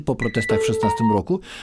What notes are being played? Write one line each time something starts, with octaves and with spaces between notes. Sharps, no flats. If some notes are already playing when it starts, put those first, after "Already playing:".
B6
A4
A#5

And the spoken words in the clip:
po protestach w 16 roku,